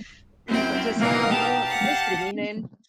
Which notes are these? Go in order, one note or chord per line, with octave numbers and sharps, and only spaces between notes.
F#2 C4 E4 G5
B2 E3 A#3 D#4 A#4
G4 A5
F5 F#5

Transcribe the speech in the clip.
Entonces sí, no, no, no discriminen,